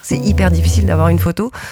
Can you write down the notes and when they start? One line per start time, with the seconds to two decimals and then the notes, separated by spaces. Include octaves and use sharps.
0.11 C#3 B3
0.29 E2
0.46 E2
0.65 F#2
0.83 F#2
1.01 C#3